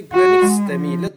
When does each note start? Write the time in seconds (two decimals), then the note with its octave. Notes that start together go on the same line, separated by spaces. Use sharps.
0.13 F#4
0.42 G#3
0.70 F3